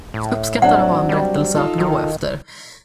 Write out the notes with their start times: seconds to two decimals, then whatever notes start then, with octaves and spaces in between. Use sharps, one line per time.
0.14 A2
0.62 F#3 C4 D4 F#5
1.09 G3
1.55 D#4 F4 A4
1.78 D#3